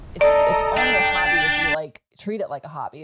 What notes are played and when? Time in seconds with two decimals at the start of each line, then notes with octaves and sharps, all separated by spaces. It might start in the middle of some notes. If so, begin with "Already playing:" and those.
0.21 A4 D5 D#5 A#5
0.77 D4 G5